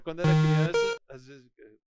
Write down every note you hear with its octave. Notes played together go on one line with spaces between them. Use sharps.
D#3
A#4